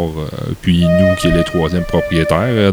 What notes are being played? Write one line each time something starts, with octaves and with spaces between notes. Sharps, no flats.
D#5
D5